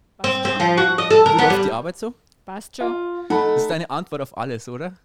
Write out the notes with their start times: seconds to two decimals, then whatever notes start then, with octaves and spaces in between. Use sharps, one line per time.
0.24 C4
0.45 C4
0.60 F3
0.78 F#4
0.98 D#5
1.10 A4
1.26 A#4
1.39 B3
1.50 G3
2.81 F4
3.30 A3 D#4 F#5 A5 B5